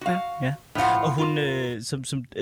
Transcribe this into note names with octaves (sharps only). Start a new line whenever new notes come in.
F#4 F5
A2 F3 F4 F#5
F4 A#4